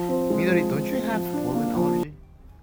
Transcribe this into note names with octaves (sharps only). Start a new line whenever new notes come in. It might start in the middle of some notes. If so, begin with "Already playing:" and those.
Already playing: F3
C4
G#3
F3
F3
C4
F3
D4
A#3
F3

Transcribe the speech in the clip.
緑 Don't you have pollen allergy?